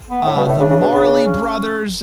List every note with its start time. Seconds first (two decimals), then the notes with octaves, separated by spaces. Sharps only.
0.10 B3
0.22 A2 A3
0.34 B2 G3
0.47 A2 A3
0.60 C#3 D4
0.70 C#3
0.81 B2
0.93 C#3
1.12 D4
1.26 C#4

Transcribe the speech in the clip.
uh, the Marley Brothers.